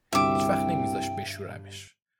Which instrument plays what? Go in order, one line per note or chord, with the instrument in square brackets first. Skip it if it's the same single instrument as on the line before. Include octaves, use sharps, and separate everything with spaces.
[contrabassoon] C2 [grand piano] G2 B2 D3 [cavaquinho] E5 D6 [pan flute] G5